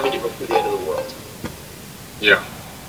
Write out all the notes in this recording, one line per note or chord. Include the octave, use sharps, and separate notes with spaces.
A3 C4 C#4
B3 G4 G#5
C5